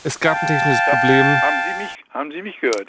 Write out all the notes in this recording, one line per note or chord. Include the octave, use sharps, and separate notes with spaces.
F5 G5 A5